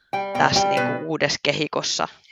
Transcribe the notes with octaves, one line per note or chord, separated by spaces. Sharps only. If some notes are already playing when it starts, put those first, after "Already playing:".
G3 G5
B2 G5
G3 G5
B2 B4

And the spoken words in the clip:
tässä niin kuin uudessa kehikossa.